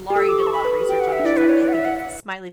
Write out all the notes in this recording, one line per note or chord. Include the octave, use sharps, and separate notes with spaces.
G4
A4 E6
D6
C#6
A5
B5
B4
A4
G4
F#4 G5
F#5
E5
D4
E4 D5
B4
C#5
D5
F#5
E5
F#5